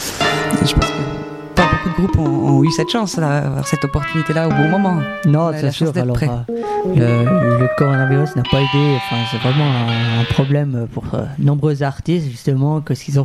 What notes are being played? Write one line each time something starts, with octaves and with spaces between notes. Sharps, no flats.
D3 D#3 G#3 D5 F5
E5
D#4 C5 D5
D#4
E4
E4
B5
F4
C4
C#5
E4
G#3 G5
D5
A#3
G#4
F#3
E3
C#6
D#5
D5
D#5
E5
G5
F#4
G5 B5
B1
A#4 C#5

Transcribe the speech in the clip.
Je pense que pas beaucoup de groupes ont, ont eu cette chance, là, avoir cette opportunité-là au bon moment. Non, c'est sûr. Alors, euh, le, le coronavirus n'a pas aidé. Enfin, c'est vraiment un, un problème pour euh, nombreux artistes, justement, que ce qu'ils ont